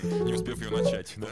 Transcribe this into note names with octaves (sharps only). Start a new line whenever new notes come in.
F3 A4
G#4
A1 F#4 A4
A1
A1
A4
F3 B4
C#5